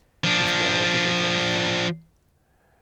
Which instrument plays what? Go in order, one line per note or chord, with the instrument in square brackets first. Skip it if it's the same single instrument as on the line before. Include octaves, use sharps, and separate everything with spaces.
[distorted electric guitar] F3 D4